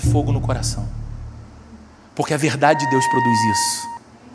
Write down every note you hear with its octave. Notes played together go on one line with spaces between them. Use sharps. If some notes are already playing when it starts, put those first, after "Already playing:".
D1 A#2 D4
A#5